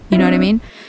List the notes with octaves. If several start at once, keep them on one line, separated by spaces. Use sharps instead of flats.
C4 D4 E4 F4